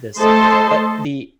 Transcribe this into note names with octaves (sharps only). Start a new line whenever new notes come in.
A3 A4 C5 D#5 A5 C6